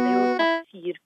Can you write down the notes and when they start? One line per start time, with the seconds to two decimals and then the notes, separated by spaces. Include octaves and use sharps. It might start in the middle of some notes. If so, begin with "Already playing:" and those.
Already playing: B3 F#4
0.39 E4